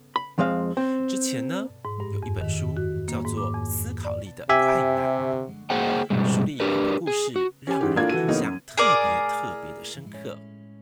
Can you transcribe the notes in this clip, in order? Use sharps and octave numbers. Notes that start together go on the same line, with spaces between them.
B5
F2 F3 G#3 C4 F5
C4
G#2
G2
F2
D#3
F#4
A#3
G#2
D6
F2
D5
C3 G4 E5 G#5
A#3 G#4 C5 F#5 G5
G2 B2 G3 G#3
D4 G4 A#4 B4
G#4
F#4
C#4 G4 G#5
G#2 E3 C#4 G4
A2 A#3 D4 F4 G#6
E3 F#4 A4 D#7
A2 C#3 A#3 B3 C#4 D#4
F#2
G#4 A#4 D5